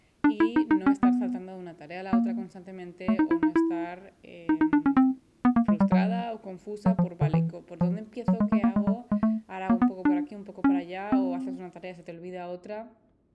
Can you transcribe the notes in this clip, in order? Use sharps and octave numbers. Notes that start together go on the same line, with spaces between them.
D4
E4
D#4
D#4
C#4
B3
A#3
A3
D#4
E4
D#4
E4
D#4
D#4
D4
C#4
C4
B3
A#3
G#3
G3
F#3
F#3
F3
D3
E3
F3
F#3
G#3
A3
A#3
G#3
G3
G#3
A3
A#3
B3
D4
C#4
C4